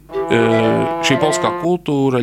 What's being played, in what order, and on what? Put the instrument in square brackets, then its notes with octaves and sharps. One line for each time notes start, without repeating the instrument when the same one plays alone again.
[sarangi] E3 [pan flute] G4
[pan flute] G4
E5
D5
[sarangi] F3 [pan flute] E5
[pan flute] D5
E5